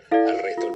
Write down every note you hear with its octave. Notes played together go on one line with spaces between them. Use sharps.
E4 A4 D5 F5
F4